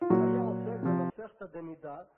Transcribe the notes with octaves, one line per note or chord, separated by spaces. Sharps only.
F4
A#2 F#3 F#4
C3 F3